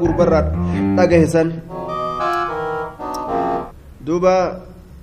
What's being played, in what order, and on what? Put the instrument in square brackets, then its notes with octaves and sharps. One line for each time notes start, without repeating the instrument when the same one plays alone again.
[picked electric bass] F#1
F#3
D#2
F2
G2
F2
[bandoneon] F2 F#3
B2 D#5 D6
F4 F#5 G#5 D6 E6
D#3 E3 E4 A#4
F#3 B3 D4 D#4
F#2 C#3 F3 A#3 C4